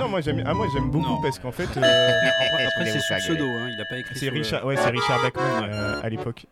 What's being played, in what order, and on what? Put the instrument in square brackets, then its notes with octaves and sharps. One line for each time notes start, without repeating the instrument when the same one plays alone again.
[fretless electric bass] D1 F2 C4 [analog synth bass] A#2
[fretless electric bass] F2 G3 D4 [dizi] B5
[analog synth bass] A#1 [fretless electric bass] D3 B3 C4
[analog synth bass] E2 [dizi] A#5
[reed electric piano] E5 [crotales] G#6 A6 F#7
[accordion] A3 C4 D4 F#4 C#5 D5
G#4 A#4 B5 D6
E4 F#4 C5
D2 F6
D3 F#3